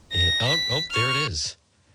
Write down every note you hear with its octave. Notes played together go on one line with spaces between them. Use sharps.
A#6
B6
C#6 F6